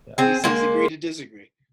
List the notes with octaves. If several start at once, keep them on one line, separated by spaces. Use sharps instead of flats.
C4 G#4
G#3 A#3